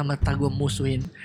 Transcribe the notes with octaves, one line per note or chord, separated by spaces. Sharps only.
A1 G2